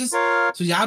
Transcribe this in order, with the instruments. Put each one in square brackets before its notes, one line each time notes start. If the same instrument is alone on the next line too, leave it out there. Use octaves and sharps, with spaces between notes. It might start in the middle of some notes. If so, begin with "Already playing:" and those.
[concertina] F4 A#4 C#5 F5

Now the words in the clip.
ist, so ja,